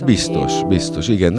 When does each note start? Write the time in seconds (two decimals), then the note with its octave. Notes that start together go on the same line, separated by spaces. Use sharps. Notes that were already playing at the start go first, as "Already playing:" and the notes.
Already playing: G2 E3
0.28 G4
0.70 D5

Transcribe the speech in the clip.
Ami... Biztos, biztos, igen.